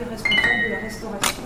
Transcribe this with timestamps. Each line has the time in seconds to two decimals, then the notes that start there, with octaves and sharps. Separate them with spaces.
0.25 C7
0.31 F#7
0.38 B6
0.44 A#6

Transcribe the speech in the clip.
responsable de la restauration